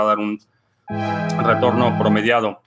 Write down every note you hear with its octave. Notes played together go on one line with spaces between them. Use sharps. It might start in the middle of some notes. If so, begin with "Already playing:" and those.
G#2 E3 G#3 E5 G5 G#5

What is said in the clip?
a dar un retorno promediado.